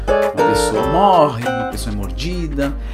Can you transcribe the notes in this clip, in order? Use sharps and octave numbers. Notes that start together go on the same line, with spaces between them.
G#3 A4 C#5 D5 G#5
F3 D4 A4 A#4
F#3 G3 A4
C4 F#5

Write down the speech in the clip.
uma pessoa morre, uma pessoa é mordida,